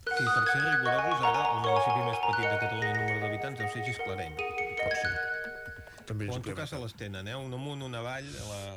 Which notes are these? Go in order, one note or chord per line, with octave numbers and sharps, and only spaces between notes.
A#4 F#5 F#6
F#6
D#6
F#6
A#4 F#5 G#6
G#6
F#6
A#4 D#5 F#5 C#6
G#5
C#6
A#4 F#5 A#5
G#5
A#5
A#4 C#5 F#5 C#6
G#5
G#5
A#4 F#5
G#5
A#5
F#6
A#4 D#5 F#5 C#7
D#7
G#4 F#5 A#6
A#6
C#7
G#4 D#5 F#5
G#4 F#5 A#6
C#7
A#4 F#5
G#4 F#5 D#7
C#7
A#4 D#5 F#5 C#7
G#6
F#6